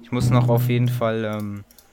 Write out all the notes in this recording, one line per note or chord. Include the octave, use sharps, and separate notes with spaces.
B2 D#3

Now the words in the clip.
ich muss noch auf jeden Fall, ähm,